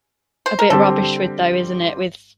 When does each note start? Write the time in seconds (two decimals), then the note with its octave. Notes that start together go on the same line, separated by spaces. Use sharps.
0.46 C5
0.59 A#4
0.70 D3 G3 C4 G4 A4